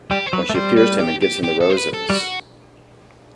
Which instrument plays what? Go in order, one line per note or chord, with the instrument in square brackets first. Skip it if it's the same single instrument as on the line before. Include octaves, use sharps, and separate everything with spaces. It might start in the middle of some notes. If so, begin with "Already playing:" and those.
[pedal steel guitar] G3 [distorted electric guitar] G4
[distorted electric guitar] C5
[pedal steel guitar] F#3 [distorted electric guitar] B4
[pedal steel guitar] A3
[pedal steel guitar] G3 [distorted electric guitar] C5
[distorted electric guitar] B4
G4
G4
G4
A4
C5
B4
A4
[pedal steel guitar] G3 [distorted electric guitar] F#4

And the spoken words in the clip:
when she appears to him and gives him the roses?